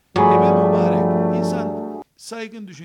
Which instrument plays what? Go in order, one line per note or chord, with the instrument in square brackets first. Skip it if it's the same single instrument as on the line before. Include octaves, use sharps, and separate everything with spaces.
[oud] G2 [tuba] F3 [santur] F#3 G#4 B5 [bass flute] A3